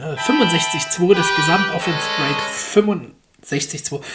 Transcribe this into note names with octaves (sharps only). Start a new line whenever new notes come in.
E5 G5 A5 B5
G4 B4 G5
G3 G#3 C#4 A4 B4 D#5